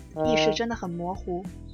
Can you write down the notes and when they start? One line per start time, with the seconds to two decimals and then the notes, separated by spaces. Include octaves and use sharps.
0.17 D#3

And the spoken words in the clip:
意识真的很模糊，